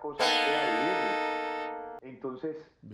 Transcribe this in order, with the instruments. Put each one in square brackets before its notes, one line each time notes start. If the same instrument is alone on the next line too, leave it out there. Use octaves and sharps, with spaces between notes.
[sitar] A#3 B3 [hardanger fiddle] D#4 A4